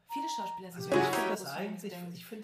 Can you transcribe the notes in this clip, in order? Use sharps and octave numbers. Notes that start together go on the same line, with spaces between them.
A#5
G4
C#3 G#3 C#4 E4 F#4
D#4 G4 C#5 A#5